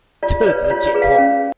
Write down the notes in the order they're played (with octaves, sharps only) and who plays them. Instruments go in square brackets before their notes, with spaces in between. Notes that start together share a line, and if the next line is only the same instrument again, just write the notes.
[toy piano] F4 D5
C#5
B4 D5
D5
F4 C#5
D5
G#4 B4
F5
C#4